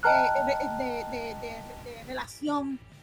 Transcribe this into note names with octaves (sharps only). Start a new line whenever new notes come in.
D#5 G5 A5 A#5 F6 F#6